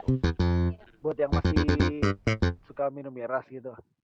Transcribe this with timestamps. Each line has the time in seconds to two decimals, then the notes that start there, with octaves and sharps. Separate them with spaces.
0.08 C3
0.23 E2
0.39 F2
1.32 E2
1.44 F2
1.56 E2
1.68 F2
1.80 F2
2.02 G2
2.27 A2
2.42 F2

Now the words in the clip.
gitu buat yang masih suka minum miras gitu